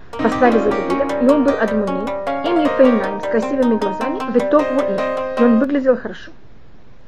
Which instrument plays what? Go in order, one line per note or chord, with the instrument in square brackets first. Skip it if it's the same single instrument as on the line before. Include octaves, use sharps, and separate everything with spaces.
[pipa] A#3
[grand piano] C4 D#4
[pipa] G4
[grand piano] C#4 F4
[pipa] G3
[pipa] G4 [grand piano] A#4 C#5
[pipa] C#4
G3
A#3
[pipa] G4 [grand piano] C5 D#5
[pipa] G3
C#4
G3
[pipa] C#4 [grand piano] C#5 F5
[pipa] A#3 [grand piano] C#5 F5
[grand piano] F5
[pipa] A#3 [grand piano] C5 D#5
[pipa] G4 [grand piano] A#4 C#5
[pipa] D#4
G3
C4
D#4
D#4
C4
C4
G3
[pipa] C4 [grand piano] C5 D#5
[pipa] G3
[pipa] C4 [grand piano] C5 D#5
[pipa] C4
[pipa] C4 [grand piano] C5 D#5